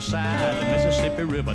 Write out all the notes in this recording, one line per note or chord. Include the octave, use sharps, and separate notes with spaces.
A3
D4
A#3
G3
D4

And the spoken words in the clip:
side, the Mississippi River